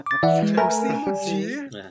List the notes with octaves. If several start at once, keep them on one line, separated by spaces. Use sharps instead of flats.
D6 A6
E3 D5 E5 F#5
G#3
A3 A#4 B4 G#5
G3